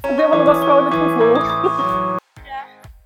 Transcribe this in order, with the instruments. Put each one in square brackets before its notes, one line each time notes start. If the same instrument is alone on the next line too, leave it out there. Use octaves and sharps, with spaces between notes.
[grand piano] C#4 [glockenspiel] A#5
[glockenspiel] C#6
[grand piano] E3 [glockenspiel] D6
[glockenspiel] D#6
[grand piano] C#4 [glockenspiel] C#6
[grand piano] E3 [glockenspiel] D6
[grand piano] A2 [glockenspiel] D6
[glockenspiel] D#6
[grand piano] A2 [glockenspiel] D#6
[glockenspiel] C#6
[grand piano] F#3 [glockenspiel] C#6